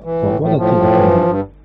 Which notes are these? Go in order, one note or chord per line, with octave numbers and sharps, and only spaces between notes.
E3
A2
A2
A2 F3
A2
E3
G2
G2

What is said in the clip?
火锅的这个风味。